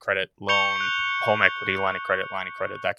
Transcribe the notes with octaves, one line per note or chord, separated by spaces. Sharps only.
C#6 G6 C#7 F7 G7
F#6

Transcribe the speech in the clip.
credit loan home equity line of credit line of credit that